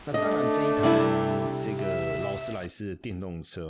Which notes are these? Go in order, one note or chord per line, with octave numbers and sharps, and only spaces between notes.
A3 D4 D#5
C3 G3 E4
E5